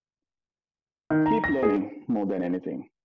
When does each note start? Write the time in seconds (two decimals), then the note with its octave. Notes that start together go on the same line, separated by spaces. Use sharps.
1.10 D#3
1.26 A#5
1.44 A#6
1.63 G#4